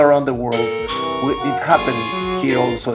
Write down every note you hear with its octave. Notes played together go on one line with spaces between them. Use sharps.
A#2 A4 A#4
G2 C3 E3 C#6
F#4 F5 F#5
G1 D3 F4 G#4 C#6
F#3
D4 F4 G#4 A#4 B4 F5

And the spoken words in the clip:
around the world. It happened here also